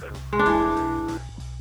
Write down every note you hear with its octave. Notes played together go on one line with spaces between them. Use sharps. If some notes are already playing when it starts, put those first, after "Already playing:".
G#3
D4
E3